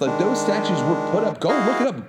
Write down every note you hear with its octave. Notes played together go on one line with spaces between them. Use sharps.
D#3 G#3 D4
E4 F#4 G#4 D#5 F5